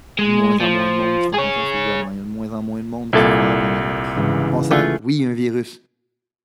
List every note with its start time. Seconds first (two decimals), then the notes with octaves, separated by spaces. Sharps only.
0.19 G#3
0.60 F3
1.34 G#4 C#5
3.13 C2 A#2 E4 A4
4.16 G#2 C#3 E3
4.71 A3 F4 G#4